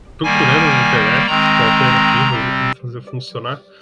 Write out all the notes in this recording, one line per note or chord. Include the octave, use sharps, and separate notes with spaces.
D#3 G3 A#3 G#5
D#3 G#3 C4 A#5
C3 G3 C4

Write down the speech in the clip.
procurando na internet, tipo, alternativas de como fazer funcionar,